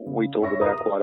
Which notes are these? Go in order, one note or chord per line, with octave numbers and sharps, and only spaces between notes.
C#3
C#5 E5 C#6 A#6
A#4 E5 A#5 D#6